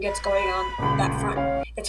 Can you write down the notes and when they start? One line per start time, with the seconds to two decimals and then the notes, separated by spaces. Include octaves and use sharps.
0.06 B5
0.78 D#1 C#2
1.36 C#4 F5